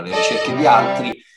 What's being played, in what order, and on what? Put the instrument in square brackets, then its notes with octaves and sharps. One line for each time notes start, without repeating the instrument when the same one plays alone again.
[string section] A4 D5 D#5
C3 G3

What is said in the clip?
alle ricerche di altri,